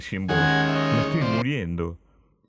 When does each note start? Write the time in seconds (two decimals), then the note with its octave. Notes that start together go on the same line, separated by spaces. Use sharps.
0.28 D#2 D#3 G#3 C#4 F#5 G#5
0.69 E5
0.75 C#5 D#5
1.21 C3 F3 C5 D5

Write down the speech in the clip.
sin vos. Me estoy muriendo.